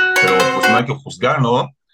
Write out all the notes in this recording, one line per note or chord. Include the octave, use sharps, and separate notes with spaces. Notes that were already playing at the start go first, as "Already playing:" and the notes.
Already playing: F#4
C#5
C4
C5
F#4 C5